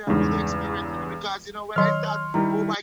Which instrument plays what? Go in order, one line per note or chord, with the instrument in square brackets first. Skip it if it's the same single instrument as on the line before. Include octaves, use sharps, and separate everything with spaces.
[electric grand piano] E2 G2 C#3 [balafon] G#3 D#4
[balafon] D#3 F#3 [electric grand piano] C#5 C6 F6
[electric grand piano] D#3 G3 E4 [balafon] A#5